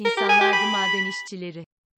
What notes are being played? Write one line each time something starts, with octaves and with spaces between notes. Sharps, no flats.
A#4
G4
G#5
G4
B5